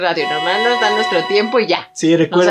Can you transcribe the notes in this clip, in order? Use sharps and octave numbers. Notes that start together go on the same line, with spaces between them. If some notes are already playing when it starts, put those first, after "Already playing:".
F#4 B5